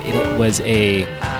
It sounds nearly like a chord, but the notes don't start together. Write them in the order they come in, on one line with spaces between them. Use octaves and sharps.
G#4 C#5 D4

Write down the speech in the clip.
It, it was a